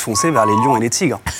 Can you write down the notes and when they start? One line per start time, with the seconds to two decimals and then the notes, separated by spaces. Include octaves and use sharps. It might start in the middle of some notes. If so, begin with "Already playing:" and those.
0.14 C#6
0.36 B5
0.58 A5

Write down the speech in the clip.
foncer vers les lions et les tigres.